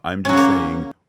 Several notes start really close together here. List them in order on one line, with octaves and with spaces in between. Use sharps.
C#4 F#3 C#3 A#3